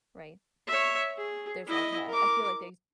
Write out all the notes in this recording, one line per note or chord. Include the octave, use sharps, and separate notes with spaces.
C#5 E5
G#4
E4 D#5
A#4 D6